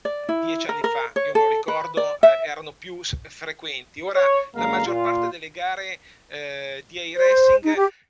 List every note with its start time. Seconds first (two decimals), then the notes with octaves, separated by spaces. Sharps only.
0.05 D5
0.29 E4
0.69 A#4
0.84 A#4
1.16 C#5
1.35 A4
1.68 B4
1.97 D5
2.23 E5
4.14 C#5
4.55 F#2 D3 G#3 A#3 F5 A#5
4.85 A#2 F4
7.16 C5
7.63 D#4
7.77 G4